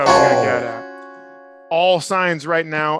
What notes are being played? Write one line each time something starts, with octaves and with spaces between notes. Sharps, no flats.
C#4 F4 F#4